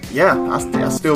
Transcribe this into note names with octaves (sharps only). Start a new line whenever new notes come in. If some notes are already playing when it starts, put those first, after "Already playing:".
C4 F4
A2 C3 A3